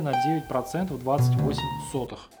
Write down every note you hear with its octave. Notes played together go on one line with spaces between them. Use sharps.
G5
B2
D2
A#5